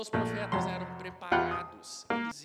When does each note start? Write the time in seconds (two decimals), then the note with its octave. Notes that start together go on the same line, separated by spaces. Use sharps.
0.13 A#1 A3
0.52 F2 C3 F#3 C6
1.32 E2 F4 F#5 G5 B5 F#6
1.51 D#6
2.10 A#3